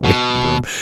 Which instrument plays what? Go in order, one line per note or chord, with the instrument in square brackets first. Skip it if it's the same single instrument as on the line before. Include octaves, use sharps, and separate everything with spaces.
[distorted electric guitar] B2